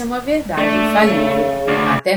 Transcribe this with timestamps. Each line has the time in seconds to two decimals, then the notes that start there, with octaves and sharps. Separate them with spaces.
0.58 A3 D4
1.01 C#3
1.68 D2 D4